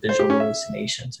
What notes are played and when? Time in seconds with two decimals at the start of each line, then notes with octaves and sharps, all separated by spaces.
0.09 C5
0.19 G4
0.30 C#4
0.40 E5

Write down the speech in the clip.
visual hallucinations